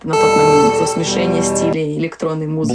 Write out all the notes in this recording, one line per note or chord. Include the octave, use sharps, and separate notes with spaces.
E2 B2 G3 A4
E2 B2 G3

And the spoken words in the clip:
на тот момент. То смешение стилей электронной музыки.